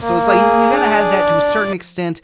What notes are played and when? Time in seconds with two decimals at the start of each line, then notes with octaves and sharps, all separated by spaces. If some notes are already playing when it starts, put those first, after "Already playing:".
Already playing: A#3
0.27 G#4
0.72 D4 D5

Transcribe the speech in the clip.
So it's like you got to have that to a certain extent.